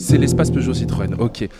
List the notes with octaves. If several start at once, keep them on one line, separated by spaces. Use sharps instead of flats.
E1 E2 A#2 F3 G4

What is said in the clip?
C'est l'espace Peugeot Citroën, ok.